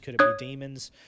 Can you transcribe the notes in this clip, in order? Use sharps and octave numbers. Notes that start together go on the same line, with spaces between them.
C#5 D#6 F#6 G#6